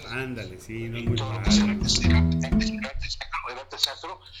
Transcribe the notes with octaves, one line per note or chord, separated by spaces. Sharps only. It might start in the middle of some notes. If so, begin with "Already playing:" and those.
A2
G#3
D#1
E2
A3